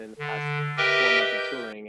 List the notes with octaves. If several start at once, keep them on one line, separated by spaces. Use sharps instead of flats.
D3
G4 A#4 B4 D#5 E5 G5
G6